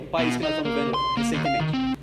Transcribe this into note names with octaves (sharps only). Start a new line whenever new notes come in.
B2
D#4
A#3
C6
A#3
D#2
F5
D#3
C4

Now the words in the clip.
O país que nós estamos vendo recentemente.